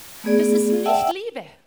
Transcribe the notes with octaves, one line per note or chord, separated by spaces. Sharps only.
A3 B3 G#4 D5
D5 E5 F#5 G5 A5 E6